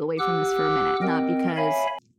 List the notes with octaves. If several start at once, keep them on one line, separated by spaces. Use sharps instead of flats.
G4 F#5 D6 E6 F#6
C4 A#4 D#5 G5
C#5 E5 F5 G#5 B5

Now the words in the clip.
away from this for a minute not because